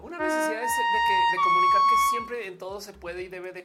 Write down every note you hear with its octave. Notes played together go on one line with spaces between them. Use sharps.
D#4
A#5
C#6